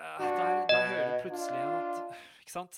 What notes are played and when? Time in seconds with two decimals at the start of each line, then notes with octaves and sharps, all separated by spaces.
0.18 G2 D4 F#4
0.69 B2 D#5
1.30 D4 F4